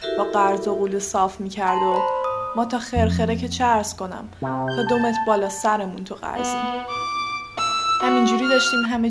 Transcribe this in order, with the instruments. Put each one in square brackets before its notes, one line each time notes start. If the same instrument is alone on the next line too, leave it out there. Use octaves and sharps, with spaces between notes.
[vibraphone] E4 F#4 G4 A4 A#4 E5
[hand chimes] A5 A#5 C6
C5 D5 B5
D#6
[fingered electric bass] F2
[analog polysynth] C3
G6
A5
[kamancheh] B3
D6
E6
F#4
F6